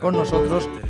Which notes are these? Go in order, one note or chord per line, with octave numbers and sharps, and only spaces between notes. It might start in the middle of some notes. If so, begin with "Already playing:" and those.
F#3 A4
D3 A4
D3 F#4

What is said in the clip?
con nosotros